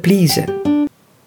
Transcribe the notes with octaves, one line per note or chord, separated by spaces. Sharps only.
A4
G5
G4
D4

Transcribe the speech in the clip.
pleasen.